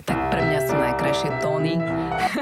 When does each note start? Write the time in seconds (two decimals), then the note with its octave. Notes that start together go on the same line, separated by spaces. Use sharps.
0.09 C2
0.39 C3 E5
0.69 C2 D5
0.99 C2 D5
1.30 C3 E5
1.60 E3 E5
1.80 E5
1.90 C2
2.12 F#5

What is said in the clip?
Tak pre mňa sú najkrajšie tóny.